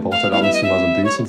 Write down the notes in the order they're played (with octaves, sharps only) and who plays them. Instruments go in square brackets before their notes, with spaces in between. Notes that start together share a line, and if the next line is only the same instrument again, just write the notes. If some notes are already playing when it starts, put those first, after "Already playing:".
Already playing: [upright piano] A3
[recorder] F5
[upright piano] G3 B3 E4 [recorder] F5
[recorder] E5
D#5
E5
C#5